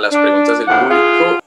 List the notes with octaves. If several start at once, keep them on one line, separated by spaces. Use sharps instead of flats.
D4
D#2 A2 F3 F#5
F4 G#4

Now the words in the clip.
las preguntas del público.